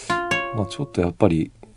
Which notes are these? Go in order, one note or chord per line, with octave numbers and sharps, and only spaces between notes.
F4
C#5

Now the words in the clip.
まあちょっとやっぱり